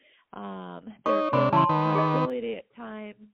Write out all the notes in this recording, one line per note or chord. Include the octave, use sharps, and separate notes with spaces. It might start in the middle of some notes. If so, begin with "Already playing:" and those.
D#4 C#5 C#6
C3 D4 B5
C#3 E3 A5 C6
D#3 B4
G#4 D#5